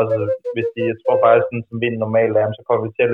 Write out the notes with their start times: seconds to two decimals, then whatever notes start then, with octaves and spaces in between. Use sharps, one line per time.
0.09 C#5
0.19 B4
0.26 C5
0.44 B4
0.61 A#4
0.79 B4
1.05 C5